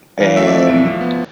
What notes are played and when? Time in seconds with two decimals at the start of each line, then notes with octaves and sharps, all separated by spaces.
0.20 E3 F5
0.36 A3 E5
0.47 D5
0.52 A3
0.58 E5
0.69 B1
0.85 F3
1.01 B3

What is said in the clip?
and